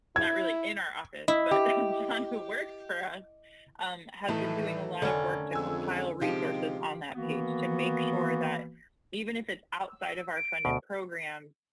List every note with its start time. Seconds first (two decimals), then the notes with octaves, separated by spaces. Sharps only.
0.16 E4 G#6
1.28 E4 D#5
1.51 G4
4.28 A2 D#3 E3 A3
5.02 F1 D3 C#4
5.53 F2 G#3 F4 G#5 E6
6.21 C3 F3 G#3 D#4 F4 G4
7.14 D#3 E3 A#3 B3 F#4
9.89 E6
10.36 D7
10.65 D2 B2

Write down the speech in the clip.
not really in our office, but John who works for us, um, has been doing a lot of work to compile resources on that page to make sure that even if it's outside of our funded programs,